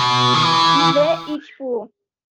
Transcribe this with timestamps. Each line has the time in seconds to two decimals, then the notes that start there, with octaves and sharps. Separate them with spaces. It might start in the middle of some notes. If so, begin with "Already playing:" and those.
Already playing: B2
0.34 D#3
0.43 E3